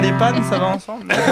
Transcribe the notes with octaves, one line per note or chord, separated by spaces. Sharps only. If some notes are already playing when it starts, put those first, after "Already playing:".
Already playing: F2 C3 G3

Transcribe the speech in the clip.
les pannes, ça va ensemble.